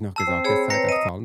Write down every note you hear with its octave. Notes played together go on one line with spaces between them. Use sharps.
A5 E6 C7
C4
G#4 C#5 B5
B4 C#5 A#5 A#6 C#7
D#5 D#6 D#7